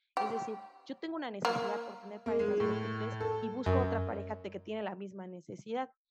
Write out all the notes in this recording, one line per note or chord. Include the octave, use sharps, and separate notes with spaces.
G4
A#3
A#3
G#3
A2
A4
F#2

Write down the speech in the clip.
Es decir, yo tengo una necesidad por tener parejas múltiples y busco otra pareja que tiene la misma necesidad.